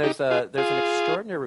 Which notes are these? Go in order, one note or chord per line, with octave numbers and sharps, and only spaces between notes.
D#4 G4
F4 G#4
F4 G#4